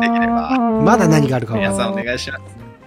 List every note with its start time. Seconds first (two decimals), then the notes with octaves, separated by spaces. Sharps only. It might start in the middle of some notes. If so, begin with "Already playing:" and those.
Already playing: A#3
0.49 C4
0.59 A#3
0.70 A3
1.53 A3
1.58 G3